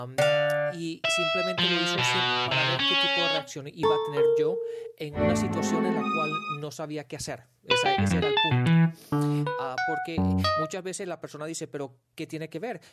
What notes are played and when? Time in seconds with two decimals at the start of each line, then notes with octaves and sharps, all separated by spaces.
0.18 D3 F5
1.05 E5
1.59 F3
1.98 B2
2.52 C3
2.79 C#4
3.83 A4 A#5 C#6
4.17 A#4
5.15 G#1 E2 A3 D4 F#4
5.49 G#3 A3 C4 F#4 A4
6.02 D#6
7.71 B4
7.86 G4
7.98 G2
8.10 F2
8.22 G#4
8.37 A5
8.51 B2
8.66 E3
9.12 D3
9.47 B4
9.78 F#5
10.18 F#2
10.44 D#5